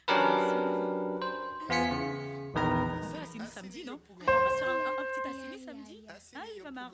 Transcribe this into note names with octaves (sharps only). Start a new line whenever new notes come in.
F#3 C#4 D4 G4 A#4 B4
C5
E2 B3 F4 G#5 B6 C#7
C#3
A#1 E2 D#3 B4 A#5
C5